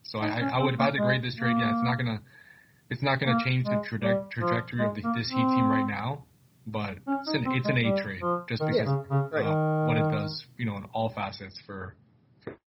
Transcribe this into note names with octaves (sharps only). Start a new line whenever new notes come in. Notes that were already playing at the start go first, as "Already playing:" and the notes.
D#4
C#4
C4
A#3
G#3
A#3
A#3
G#3
G3
F3
G#3
A#3
C4
C#4
D#4
C4
G#3
G3
F3
D#3
C#3
C#3
D#3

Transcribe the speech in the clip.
So I, I would if I had to grade this trade, yeah, it's not gonna it's not gonna change the traje- trajectory of the, this Heat team right now, but it's an it's an A trade just because Yeah, right. of uh, what it does, you know, in all facets for